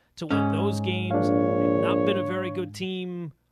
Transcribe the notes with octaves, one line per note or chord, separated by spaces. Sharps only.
G#2 C#4
A#1 D4 C#5 F5